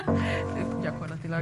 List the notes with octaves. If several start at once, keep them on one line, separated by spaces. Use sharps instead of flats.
F#1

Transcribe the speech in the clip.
Gyakorlatilag.